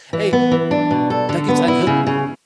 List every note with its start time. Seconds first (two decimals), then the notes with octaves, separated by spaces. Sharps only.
0.13 E3
0.33 B3
0.51 E3
0.71 D4
0.91 B2
1.10 A4
1.29 D3
1.48 B3
1.68 E4
1.87 C#3
2.07 C#3